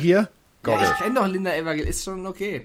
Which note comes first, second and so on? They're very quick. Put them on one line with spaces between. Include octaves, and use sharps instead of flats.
G#5 E6 G5 A6 D#6